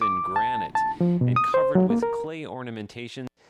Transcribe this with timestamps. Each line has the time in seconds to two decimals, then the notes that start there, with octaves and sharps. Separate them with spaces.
0.02 D6
0.36 A5
0.75 A5
1.01 F3
1.21 B2
1.36 D#6
1.54 C5
1.75 F#3
1.90 A#3
2.03 A#4